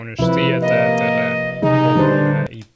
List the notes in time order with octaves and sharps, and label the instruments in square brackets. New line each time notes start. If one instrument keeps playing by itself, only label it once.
[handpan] C3 F3 B4 [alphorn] E4
[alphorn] A#3 [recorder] D#5
[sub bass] C3 [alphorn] D#4 [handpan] G#4 [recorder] D#5
[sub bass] D3 [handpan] G3 B4 C5 [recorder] D4